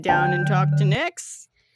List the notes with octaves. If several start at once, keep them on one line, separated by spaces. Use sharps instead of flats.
D3 G5
F#3
D3
D3
D3